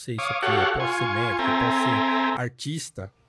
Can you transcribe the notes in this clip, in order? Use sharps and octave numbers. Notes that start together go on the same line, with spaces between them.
C#5 F5 D6 D#6
F#4 G4 A4 C#5 F5 F#5
F4 G#5 C#6
C4 A4 E5 G5 G#5 A#5